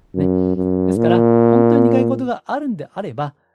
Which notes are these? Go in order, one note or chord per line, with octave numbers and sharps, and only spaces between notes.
F#2
F#2
A#2